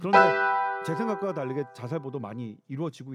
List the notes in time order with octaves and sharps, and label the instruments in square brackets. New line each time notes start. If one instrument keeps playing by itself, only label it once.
[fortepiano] G4 B4 E5 E6 F#6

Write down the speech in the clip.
그런데 제 생각과 다르게 자살 보도 많이 이루어지고